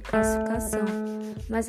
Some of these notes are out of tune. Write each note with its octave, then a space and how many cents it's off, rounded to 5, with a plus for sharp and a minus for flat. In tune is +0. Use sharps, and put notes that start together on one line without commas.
A3 -5
A3 -40